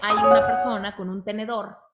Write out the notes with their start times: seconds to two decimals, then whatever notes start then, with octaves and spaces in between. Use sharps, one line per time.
0.10 D#6
0.17 G#5
0.24 C#5
0.31 F#5